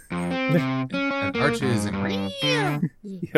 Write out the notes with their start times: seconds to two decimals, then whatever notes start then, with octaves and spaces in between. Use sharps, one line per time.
0.12 F2
0.31 C4
0.57 C3
0.94 C#4
1.11 C#4
1.35 A#3
1.62 G#2
1.93 G2
2.43 D3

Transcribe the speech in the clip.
and, and arches and Yeah.